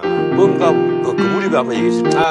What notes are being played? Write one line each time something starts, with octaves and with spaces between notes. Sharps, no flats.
F3 G4
D#3
C3 G4
D#3
F3 G4
G4
G3
A#3
F3 A#3
D#3 G4